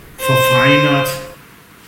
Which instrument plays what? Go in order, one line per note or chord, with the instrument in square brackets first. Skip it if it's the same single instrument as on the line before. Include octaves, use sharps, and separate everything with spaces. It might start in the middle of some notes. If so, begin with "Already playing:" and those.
[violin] C5